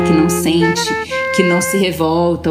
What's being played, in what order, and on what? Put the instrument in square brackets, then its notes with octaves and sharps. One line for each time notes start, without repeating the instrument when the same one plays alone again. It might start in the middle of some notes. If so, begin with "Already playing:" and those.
Already playing: [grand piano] F3 [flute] G#4
[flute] A4
A#4
A4
C5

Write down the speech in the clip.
que não sente, que não se revolta